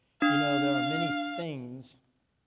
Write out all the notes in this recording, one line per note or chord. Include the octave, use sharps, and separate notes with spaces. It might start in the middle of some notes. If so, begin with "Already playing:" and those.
D4 F5